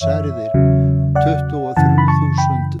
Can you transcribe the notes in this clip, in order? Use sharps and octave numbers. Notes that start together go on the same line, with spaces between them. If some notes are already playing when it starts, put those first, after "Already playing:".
Already playing: F#2 E3 C#5 E5
E2 C#3 F#3
D5 F#5
F#2 C#3 E3 F#5 A5
B5
A5 C#6
G5 B5